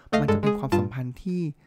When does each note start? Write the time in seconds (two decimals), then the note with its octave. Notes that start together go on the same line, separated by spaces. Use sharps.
0.12 C#2 A3 D#5 F5 A#6 C7
0.28 G2 G#3 A4
0.43 G#3 G#4
0.72 G2 F4 A5 E7